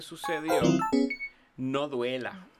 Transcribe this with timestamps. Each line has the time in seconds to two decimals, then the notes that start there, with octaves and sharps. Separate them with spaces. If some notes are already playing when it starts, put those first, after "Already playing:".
0.24 G#5 C#6
0.48 A4 B4 C5 F5 G5 B5
0.61 D#3 E3 F#3 C4 E4 F4
0.79 A5 E6
0.92 B3 C#4 G#4
1.10 C#7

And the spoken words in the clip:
sucedió, no duela.